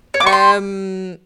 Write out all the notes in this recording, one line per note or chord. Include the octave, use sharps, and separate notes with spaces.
C#5
D6
C#6
C6